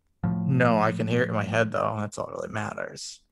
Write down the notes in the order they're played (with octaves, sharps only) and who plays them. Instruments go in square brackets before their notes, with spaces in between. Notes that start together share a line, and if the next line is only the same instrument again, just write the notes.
[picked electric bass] A2 F3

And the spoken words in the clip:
No, I can hear it in my head though. That's all that really matters.